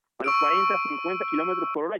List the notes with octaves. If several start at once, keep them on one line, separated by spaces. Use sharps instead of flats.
C#6 E6 D7